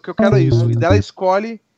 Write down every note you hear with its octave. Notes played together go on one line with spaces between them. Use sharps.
A3
C3
A#2
G2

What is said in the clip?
que eu quero é isso. E tá. dela escolhe.